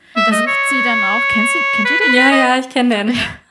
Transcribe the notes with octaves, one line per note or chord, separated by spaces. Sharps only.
E5
D#5
C#5
B4
B4
B4
D#5